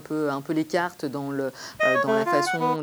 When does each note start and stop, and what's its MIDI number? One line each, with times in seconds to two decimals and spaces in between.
1.80 1.94 75
1.94 2.02 73
2.07 2.22 57
2.26 2.44 65
2.47 2.56 78
2.60 2.73 59